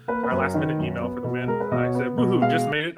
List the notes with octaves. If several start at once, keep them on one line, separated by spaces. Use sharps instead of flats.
A#3 B4
B4
F#2
A#4
D#3 B4
F#2
B3
B2
G#3 A#4
B4
B2 D#5
C#5
B3
B2
G#3 F5